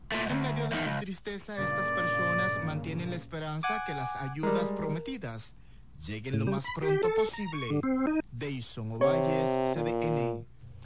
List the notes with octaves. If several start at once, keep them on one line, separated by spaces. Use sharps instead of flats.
A#2 A3
D2 G#2
E2 D#3
C#2
G2 A#2 C#3 D5
F#5 G#5 D6
G3 G#3 A#4
A2
G3
B5
G4
A4
A#5
C#6
D3
C4
D#4
C3 C#5
A#2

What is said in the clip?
En medio de su tristeza, estas personas mantienen la esperanza que las ayudas prometidas lleguen lo más pronto posible. Deison Ovalles, CDN.